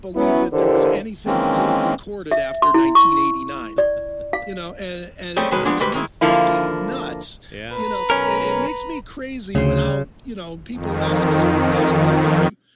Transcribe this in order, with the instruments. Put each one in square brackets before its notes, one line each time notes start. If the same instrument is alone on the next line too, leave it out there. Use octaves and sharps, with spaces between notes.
[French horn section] F#3 B3 C#4 E4
D#2 D3 E3 G4 A#4 C5
[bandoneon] D#3 E3 G#3 A#3 C4 C#4
[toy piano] E5
C6
E4
C#6
D5
F5
[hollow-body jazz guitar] G3 A3 C4 C#4 G4 G#4
B2 D#3 G#3 C#4 B4
F3 G3 G#3 B3 D4 G#5
D2 G#2 G3 B4
D#3 G#3 E4
[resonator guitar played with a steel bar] D3 F3 A#3 E4
[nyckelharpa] B4 A#5
[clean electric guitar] B1 C#4 A#4
[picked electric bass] D2 [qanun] C#3 C5
[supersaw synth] F2 D#3